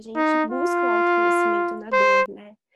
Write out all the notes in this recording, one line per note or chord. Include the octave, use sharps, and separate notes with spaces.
D#4
F4
C5